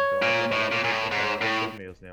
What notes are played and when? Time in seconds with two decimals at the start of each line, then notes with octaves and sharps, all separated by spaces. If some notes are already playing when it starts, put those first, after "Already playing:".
Already playing: C#5
0.22 A#2
0.52 A2
0.72 A#2
0.84 A#2
0.92 A2
1.11 G#2
1.41 A2